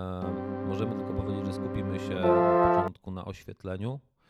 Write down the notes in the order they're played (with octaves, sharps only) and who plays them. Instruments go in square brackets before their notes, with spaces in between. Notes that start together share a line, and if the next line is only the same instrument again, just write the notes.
[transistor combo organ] G2 G3 C4
[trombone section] F3 [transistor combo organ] A4 E5